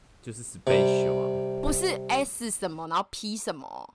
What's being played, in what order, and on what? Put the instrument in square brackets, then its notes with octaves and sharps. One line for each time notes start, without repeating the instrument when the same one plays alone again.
[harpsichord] C3 G3